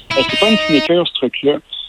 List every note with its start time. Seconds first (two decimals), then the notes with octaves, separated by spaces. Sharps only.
0.11 E4
0.29 D#4